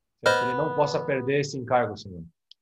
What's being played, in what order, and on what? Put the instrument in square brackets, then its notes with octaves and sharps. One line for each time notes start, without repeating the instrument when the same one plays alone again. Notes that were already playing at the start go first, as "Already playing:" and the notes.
[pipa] B3 [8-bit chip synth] C5 D#5 F6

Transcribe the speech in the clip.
Que ele não possa perder esse encargo, Senhor.